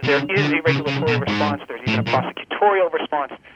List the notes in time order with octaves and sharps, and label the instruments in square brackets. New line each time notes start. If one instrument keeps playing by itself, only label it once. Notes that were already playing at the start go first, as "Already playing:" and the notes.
[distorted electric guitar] C3
C#3
D3
C#3
C#3
B2
G#2
A2
A#2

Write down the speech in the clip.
There is a regulatory response. There's even a prosecutorial response.